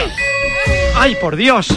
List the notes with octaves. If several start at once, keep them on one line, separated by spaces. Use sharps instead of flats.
C#5 B6 D#7